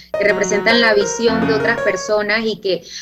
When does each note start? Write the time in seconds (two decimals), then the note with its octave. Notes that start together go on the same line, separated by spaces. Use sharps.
0.14 D#5
0.29 F#3
0.51 F#3
0.70 C5
1.01 A#4
1.28 F2
1.42 C#3
1.60 A#4
1.78 C#5